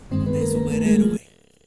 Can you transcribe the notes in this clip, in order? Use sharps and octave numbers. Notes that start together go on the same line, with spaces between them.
G2 D#3 G#3 C4 C5
B3 B4
A#3 A#4
A#3 A#4
A3 A4
G#3 G#4
F3